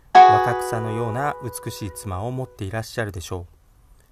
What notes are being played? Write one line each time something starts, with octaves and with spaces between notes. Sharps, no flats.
F#4 G#4 B4 G#5